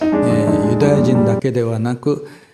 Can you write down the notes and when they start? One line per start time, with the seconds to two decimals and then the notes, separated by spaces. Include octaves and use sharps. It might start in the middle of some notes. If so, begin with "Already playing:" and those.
0.01 D#4
0.12 G#3 D4
0.30 D3
0.47 D3 D#4
0.63 G#3
0.81 G3 D4
0.98 A#2
1.15 G3